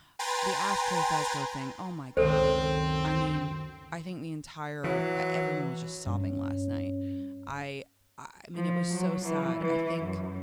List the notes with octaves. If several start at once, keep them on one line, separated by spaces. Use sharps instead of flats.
B4 G5 G#5 A#5 C6 A6
C#2 F#2 D#3 C4 A4 C5
E3 F#3
G2 C#4
F3
F#3
E3
E3
F#2